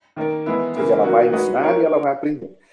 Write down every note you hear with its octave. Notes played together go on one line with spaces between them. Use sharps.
D#3 A#3 D#4 A#4
E3 G#3 B3 E4
C#3 E3 A#3 E4
E3 A#3 D#4 F#4
G#3 D#4 F#4 B4 D#5
A#3 D#4 A#4 C#5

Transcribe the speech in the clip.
Ou seja, ela vai ensinar e ela vai aprender.